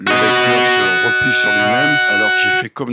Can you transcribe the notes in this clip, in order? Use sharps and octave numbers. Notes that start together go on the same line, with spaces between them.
F#4 D#5